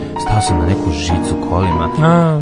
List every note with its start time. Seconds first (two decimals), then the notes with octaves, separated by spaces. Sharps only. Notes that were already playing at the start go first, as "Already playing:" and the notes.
Already playing: F2 D3 F3 G#3
0.16 A#5
0.26 F#5
0.36 F#5
0.47 D3 F3 G#3 D4 A#5
1.08 F#2 D#3 A#3 D4 F4 G#5
1.63 A#5
1.71 B2 A#3 F4 B5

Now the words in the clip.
stao sam na neku žicu kolima A.